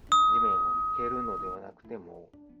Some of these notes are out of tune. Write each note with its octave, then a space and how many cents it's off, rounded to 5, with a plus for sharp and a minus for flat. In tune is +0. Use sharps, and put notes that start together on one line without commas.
D#6 +25